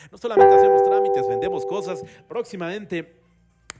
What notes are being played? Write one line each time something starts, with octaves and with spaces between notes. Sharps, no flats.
G4 B4 G5